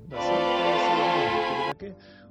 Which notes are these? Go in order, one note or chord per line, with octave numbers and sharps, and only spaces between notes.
A3 C4 F4 A4 B4 D5
G#5 B5